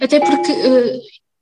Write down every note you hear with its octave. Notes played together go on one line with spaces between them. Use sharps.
F4 G#5
F4
F4